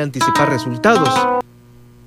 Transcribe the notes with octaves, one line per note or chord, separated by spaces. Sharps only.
E4
D#4
C4
C4
B3